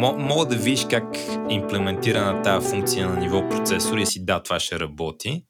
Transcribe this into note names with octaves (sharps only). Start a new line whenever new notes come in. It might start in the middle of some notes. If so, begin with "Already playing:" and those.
Already playing: D4
A3
D4
B2
D4
A3
A3
D4
A3
D4
A3
G4
B2
D4
A3
B2
G4
B2
B2
G4
E4
A3
A3
A3